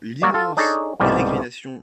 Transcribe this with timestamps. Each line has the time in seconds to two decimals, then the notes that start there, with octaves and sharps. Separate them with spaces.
0.22 F#3 A#3 F#4 C#5 D5
0.34 F4 A4
0.57 D4 D#4 G#4 A4 C#5
1.00 C2 G#2 B2 G3 A#3